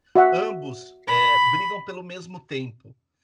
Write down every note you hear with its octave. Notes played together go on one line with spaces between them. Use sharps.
F#4 E5 F#5
B5